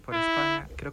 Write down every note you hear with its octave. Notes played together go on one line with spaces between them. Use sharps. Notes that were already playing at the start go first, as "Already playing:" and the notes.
E4